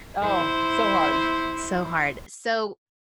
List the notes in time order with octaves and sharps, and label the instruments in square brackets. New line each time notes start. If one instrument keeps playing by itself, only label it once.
[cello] E4 C5